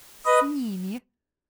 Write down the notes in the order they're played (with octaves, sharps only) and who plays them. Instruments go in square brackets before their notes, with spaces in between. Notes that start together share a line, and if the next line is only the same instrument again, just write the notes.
[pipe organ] B4 D#5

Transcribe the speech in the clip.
с ними